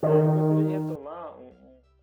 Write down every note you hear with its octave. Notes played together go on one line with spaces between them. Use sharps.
D#3